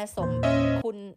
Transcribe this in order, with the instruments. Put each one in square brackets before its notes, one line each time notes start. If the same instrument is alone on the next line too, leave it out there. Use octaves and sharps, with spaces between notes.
[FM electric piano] E2 A#2 C5
[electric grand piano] C#4 D#5 E5